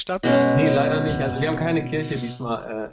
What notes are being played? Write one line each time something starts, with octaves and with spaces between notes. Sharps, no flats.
B2 G#3 C#4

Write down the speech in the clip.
statt? Nein. Nee, leider nicht. Also wir haben keine Kirche diesmal